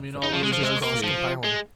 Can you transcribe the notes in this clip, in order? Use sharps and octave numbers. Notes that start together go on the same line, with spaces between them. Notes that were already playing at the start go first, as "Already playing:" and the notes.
D#4
F3
G#3
F3
G#3
A#3
F3
G#3